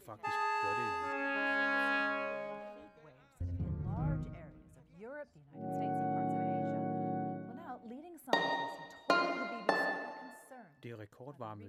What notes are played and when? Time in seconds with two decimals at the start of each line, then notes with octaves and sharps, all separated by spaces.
0.24 G#4 A5
1.03 C#4
1.35 G#3
3.40 F2
3.59 D#2 G#2 D3 F3
3.84 E1 F3
3.97 G#1 F2 B2 D#3
5.53 A2 D#3 F#3 C#4 F#5
8.33 A#5
9.10 F4
9.69 A5